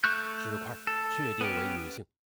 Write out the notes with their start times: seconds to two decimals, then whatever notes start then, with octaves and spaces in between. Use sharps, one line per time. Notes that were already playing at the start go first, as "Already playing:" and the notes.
0.04 A3 C#6 F#6 G6
0.87 A4
1.41 B3 C#4 G4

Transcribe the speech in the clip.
尸块确定为女性，